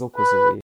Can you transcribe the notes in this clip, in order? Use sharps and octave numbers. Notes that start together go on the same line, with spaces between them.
B4